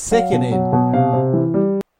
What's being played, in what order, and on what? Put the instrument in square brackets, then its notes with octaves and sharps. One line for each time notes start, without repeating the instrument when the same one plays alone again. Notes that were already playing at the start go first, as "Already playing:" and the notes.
[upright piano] F#3 F5
B2
F#3
B2
C3 F5
C3
E3
G3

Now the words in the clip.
sickening.